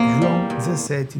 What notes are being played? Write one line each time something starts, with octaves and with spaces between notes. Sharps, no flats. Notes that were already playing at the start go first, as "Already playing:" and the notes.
Already playing: E2 C3 A#3
G3
E2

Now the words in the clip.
João 17,